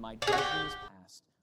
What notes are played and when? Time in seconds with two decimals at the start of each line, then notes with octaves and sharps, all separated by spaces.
0.22 D4
0.27 G#4
0.33 F#4
0.38 G4